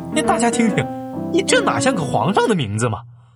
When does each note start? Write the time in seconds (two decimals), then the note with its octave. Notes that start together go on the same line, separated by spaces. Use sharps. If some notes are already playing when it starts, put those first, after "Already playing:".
Already playing: F2 C3 E3
0.12 A#3
0.24 A3
0.32 A#3
0.52 B3
0.68 C#4
0.72 C4
1.13 G2 E3
1.49 D4
1.53 C#4
1.73 C#4
1.94 B3